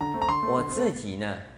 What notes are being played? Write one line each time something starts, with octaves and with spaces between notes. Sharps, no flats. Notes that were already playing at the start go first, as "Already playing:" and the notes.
D3 A#5
A3 C4
A#5
D3 C6
A3 C4
D3
A3 C4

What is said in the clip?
我自己呢